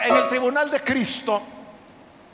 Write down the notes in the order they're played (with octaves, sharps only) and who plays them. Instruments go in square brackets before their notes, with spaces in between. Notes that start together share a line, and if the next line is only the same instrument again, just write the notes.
[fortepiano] C#5 D#5 E5